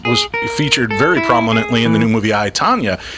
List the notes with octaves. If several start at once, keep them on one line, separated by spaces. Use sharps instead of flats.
G#4
A#4
A4
E4
G#4
E3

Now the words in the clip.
was featured very prominently in the new movie I Tonya